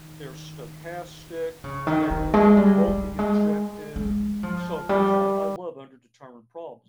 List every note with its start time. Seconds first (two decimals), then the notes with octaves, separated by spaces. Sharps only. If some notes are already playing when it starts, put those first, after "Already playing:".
Already playing: D#3
1.64 C#3
1.87 D#3
2.11 D#3
2.34 G#3
2.57 G3
2.88 G3
3.19 G#3
3.96 G#3
4.43 F3
4.89 G3